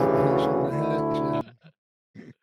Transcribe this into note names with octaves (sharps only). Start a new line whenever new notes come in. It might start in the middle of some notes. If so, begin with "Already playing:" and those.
Already playing: D2 C#3 E3 G4
F#4
D2 D3 A3 E4